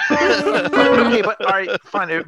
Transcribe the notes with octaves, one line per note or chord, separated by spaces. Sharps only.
D4
C#4 B4
A#3